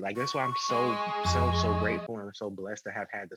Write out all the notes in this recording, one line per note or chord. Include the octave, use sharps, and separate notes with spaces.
C#6
G#3 G#5
F2 C#6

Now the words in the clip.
Like that's why I'm so so so grateful and so blessed to have had the